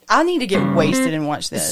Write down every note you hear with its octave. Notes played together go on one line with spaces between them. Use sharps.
G2 C#3
C4